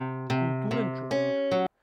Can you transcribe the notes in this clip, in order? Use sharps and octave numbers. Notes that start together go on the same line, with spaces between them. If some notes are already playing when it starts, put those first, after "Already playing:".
Already playing: C3
C3
C3
C#4
F#3